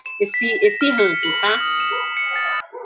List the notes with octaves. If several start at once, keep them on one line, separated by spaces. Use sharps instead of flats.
E7
B6
A#6
F6
C#7
F#7
D#6
E7
C#7
A6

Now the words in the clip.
esse, esse ranking, tá?